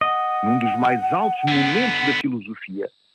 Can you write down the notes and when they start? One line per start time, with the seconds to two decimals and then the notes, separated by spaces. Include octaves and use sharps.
0.01 D#5 F#5
1.48 D3 B3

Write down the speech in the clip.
num dos mais altos momentos da filosofia,